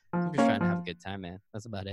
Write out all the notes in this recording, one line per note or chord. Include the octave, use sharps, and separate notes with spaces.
F3
A#3 C#4
F3